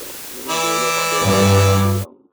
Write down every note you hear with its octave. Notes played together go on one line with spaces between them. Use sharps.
E3 E4 D5
G2